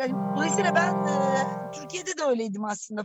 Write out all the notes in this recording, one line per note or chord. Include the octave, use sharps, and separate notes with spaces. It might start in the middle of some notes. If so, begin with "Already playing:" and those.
C3 D#3 F3 G3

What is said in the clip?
Yani, dolayısıyla ben e, Türkiye'de de öyleydim aslında.